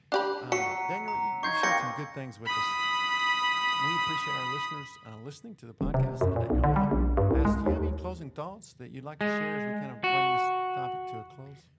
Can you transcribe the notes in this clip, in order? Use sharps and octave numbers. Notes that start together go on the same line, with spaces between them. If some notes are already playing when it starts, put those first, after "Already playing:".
D4 G4 B5 F#6
F#3 F#4 B6 C#7
A#5
D#4 C6 C#6 G6 G#6
A#3 C4 B4 A#6 C#7
B5 D#6
D#1
C3
F#2
A#2
B1
D3
G3
A#1
G2
C2
G#3
D#2
G#3
F#4